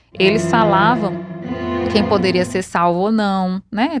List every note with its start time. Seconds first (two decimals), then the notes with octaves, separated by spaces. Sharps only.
0.17 F#2 E3 F3 F4
1.44 F2 A2 A3 B3 C4 F4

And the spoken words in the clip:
eles falavam quem poderia ser salvo ou não, né?